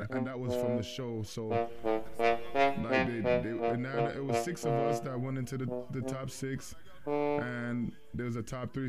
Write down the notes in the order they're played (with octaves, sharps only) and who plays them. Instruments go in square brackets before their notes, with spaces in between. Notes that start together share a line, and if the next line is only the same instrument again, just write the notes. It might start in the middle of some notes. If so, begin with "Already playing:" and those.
[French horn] C3
B2
A#2
A2
A#2
C#3
C3
B2
A#2
A#2
A#2
A#2
B2
C3
D3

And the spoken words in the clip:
that, and that was from the show. So, like they, they, and now that it was six of us that went into the, the top six, and there's a top three.